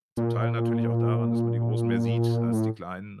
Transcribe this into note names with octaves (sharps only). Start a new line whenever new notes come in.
A#2
A2